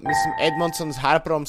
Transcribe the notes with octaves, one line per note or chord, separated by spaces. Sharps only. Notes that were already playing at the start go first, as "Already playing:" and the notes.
G5 A5 A#6